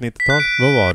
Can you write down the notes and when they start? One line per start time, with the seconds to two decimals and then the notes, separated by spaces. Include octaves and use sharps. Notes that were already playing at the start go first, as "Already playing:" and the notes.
0.20 B6
0.30 F#6
0.40 D7